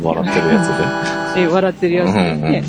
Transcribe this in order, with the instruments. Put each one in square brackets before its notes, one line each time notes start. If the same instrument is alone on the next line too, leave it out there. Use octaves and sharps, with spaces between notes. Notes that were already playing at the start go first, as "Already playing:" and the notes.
[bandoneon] E3 G3 G#5 F#6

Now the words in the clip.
笑ってるやつで。え、笑ってるやつね。